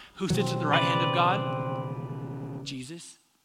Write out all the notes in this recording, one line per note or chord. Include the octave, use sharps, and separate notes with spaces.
B2 D#3 E3 F#3 C4
C#3 B4 D5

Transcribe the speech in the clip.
who sits at the right hand of God? Jesus.